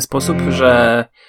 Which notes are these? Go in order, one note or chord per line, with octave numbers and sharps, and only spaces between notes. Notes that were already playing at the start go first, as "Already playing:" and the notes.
F2 C3 F3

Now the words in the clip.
sposób, że